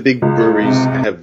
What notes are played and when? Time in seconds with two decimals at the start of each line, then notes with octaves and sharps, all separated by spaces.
0.22 C#2
0.63 C3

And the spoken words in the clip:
big breweries have